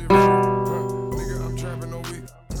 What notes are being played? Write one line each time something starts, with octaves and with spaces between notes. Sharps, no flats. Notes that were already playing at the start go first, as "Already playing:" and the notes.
B2 G3